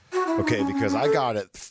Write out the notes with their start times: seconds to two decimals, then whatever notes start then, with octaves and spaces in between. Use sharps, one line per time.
0.13 F#4
0.27 E4
0.42 D#4
0.57 C#4
0.73 C#4
0.88 C#4
1.03 A4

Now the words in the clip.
Okay, because I got it